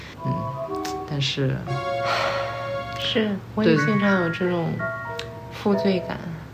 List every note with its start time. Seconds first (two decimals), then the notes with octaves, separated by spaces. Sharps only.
0.17 C5 E5 B5 C#6
0.55 E5 B5 C6 D#6
0.68 D#4 G4 F#5 C#6
1.67 F#3 F4 C#5 F5 C#6
3.76 C#6 F#6 G#6 A#6 B6 C#7
4.02 F6 G#6 A#6
4.46 B4 A5 B6
4.79 E5 C#6 F6 A#6
5.05 A#4 E5 A#5
5.72 G#4 B4 D#5 E5 A#5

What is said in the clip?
嗯。但是，是，我也经常有这种负罪感。